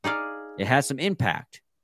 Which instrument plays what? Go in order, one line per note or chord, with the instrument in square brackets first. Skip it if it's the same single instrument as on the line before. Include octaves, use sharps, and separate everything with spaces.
[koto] D#4 G#4 D5 F5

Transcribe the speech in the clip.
it has some impact.